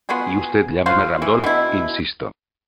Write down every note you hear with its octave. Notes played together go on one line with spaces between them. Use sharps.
B3 F4 F#4 G#4
F4 F#4 C5 F5
E3
B2 E4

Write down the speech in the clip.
Y usted llámeme Randolph, insisto.